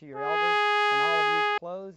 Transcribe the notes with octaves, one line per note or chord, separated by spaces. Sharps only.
G#4